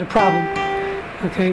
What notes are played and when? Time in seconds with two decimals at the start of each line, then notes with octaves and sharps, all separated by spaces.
0.19 G4
0.56 G4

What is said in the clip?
a problem? Okay,